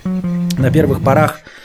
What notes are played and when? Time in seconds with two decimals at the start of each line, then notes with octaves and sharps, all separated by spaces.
0.05 F#3
0.24 F3
0.60 G#1 C3 F3
0.80 D2 G2 E3 F3
1.03 A#2 E3 F#3 G#3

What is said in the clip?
На первых порах